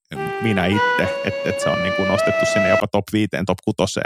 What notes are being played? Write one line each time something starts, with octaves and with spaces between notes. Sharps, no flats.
G4
B4
C#5
D5
E5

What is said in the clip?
minä itse, että, että se on niin kuin nostettu sinne jopa top 5, top 6,